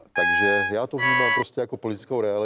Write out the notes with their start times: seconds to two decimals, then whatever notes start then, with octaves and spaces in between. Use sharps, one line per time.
0.17 G#5
1.00 C#5 B5